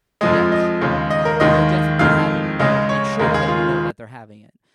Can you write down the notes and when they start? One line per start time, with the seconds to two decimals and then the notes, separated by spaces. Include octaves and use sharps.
0.21 F2 F3 G#3 D#5
0.52 D#5
0.81 D#2 C#3 G#3
1.10 D#5
1.25 A#4
1.40 D#2 D#3 G#3 D#5
1.99 F2 D#3 G#3 F5
2.59 C#2 C#3 G#3 D#5
2.89 C#5
3.20 D#2 C#3 G#3 A#4
3.34 G#4
3.48 F4